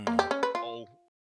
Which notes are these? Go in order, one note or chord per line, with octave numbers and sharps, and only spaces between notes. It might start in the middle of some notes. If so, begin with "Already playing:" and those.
A#3
G4
C#4
B4
F4